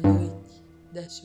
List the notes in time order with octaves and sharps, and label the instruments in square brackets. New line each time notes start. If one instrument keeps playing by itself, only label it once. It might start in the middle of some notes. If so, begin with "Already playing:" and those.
[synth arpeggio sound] G2